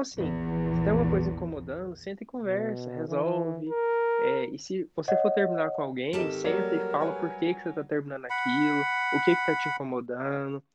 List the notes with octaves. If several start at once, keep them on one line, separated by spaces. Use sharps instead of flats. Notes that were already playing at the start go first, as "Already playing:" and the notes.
A#1 E2
B2
E3
A#4
C#5 D#5 F#5
G#1 D#3 G4 A4 A#4 A5
F#3 G3 A#3 A#4 D5
A#4 B4 C#5 G#5
F#5 B5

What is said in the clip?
assim, se tem alguma coisa incomodando, senta e conversa, resolve. É, e se você for terminar com alguém, senta e fala por que, que você está terminando aquilo, o que que tá te incomodando,